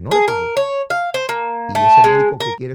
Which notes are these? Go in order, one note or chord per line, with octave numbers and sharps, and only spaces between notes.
G#4
A#4
C#5
F5
C5
A#3
A3
G#3
A#4